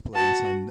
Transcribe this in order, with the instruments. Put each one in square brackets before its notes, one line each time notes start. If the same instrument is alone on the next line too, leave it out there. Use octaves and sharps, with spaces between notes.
[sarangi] F#4 [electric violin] A5